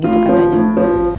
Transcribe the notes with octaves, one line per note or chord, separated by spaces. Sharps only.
A2 F4
F3
A2
F3